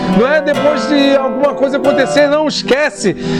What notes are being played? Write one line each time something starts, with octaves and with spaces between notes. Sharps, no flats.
F#3
A3 A#3 C4
D3 F5